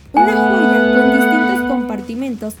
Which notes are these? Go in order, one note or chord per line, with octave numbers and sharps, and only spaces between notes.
A3 B3 F#5 G#5